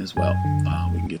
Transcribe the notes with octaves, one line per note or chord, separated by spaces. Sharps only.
F#2 G#5
D3
F2